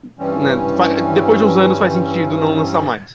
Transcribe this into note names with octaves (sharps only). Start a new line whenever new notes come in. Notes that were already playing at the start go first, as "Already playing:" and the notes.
G2 E3 G3 C4 C#4